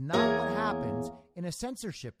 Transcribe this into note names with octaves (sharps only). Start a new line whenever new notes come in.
E2 A#3 G#4 A#4 C#5